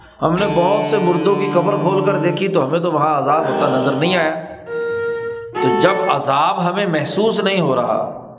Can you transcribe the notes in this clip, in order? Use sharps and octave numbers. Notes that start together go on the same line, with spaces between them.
D3 A4
G#3 G4 A#4
B3 D#4 F4 G4
A#4
F#4 A4